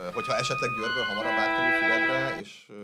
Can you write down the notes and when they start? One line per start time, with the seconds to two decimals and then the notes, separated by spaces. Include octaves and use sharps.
0.14 D#6
0.77 C6 F#6
1.21 E4 B4 E5 G5